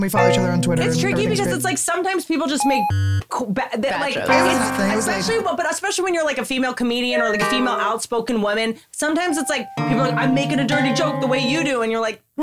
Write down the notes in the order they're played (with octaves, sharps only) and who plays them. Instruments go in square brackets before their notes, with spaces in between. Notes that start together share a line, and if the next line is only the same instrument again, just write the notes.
[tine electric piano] B2 [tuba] B3 [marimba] B4 C#5 [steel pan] F5 A5 D#6
[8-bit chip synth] G#5
G2
[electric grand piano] G1 C4 C5 F#5 A#5 D7
[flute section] D#5
[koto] G#3 G4 A#4
[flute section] E5 D#6
[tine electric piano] G5
[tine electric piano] D3 D#3 D4 [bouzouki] A#3
[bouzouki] C4 C#4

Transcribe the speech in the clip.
We follow each other on Twitter. It's tricky because great. it's like sometimes people just make. Ba- that, like jokes. It was nothing. It was especially, but especially when you're like a female comedian or like a female outspoken woman. Sometimes it's like people are like, I'm making a dirty joke the way you do, and you're like, hmm.